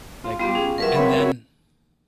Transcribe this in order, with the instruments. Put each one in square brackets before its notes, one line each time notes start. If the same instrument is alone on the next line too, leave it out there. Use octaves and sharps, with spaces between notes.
[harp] F4
[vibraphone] G3 B3 [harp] F4 G4
[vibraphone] C#4 [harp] G#4
[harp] G2 F#3 [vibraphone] A#4 B4 E5
[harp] C4 C#5 B5
E4 F#4 C#5